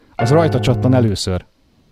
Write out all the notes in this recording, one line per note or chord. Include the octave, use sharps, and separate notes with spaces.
G#2 F#4 A4 C5 F5